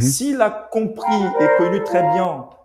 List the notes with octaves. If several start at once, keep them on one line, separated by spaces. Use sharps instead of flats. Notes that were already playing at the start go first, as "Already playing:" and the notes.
F5 G5 A#5 B5
F#4
A#4 C5 D5 B5
A4
F4 F5 A#5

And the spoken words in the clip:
S'il a compris et connu très bien